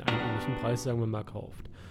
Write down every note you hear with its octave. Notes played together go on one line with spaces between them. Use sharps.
B3 D4 F#4 G4 A#4